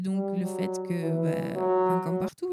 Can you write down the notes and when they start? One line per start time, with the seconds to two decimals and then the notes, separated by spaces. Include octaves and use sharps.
0.13 G3
0.42 F#3
0.98 E3
1.56 F#3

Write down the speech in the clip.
donc le fait que, bah, comme partout,